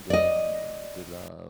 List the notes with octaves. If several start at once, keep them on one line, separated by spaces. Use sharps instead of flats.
D5 D#5